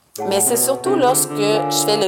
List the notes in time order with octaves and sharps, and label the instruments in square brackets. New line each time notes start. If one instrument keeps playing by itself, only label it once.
[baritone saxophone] A2 [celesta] G#4 C#5 F#5 A5
[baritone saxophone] C3
B2
[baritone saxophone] C3 [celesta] D4 F4 G#4 C5
[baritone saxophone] D3
D3
[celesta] F4 A#4 C#5 F5 G#5